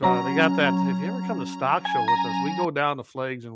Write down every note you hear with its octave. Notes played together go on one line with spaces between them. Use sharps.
F#3 C#4 A#5
G#5
A#5